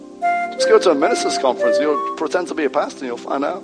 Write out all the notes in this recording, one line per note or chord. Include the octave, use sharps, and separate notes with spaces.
F5
C5
F5
D5
C#6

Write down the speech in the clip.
Just go to a ministers' conference. You'll pretend to be a pastor and you'll find out.